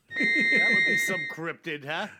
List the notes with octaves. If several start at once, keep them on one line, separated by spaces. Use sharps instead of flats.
A#6 C7